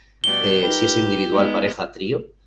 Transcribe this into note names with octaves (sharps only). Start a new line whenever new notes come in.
B2 G3 D5 G7
D#4 G4 A#4 B4
G#3 B3 D#4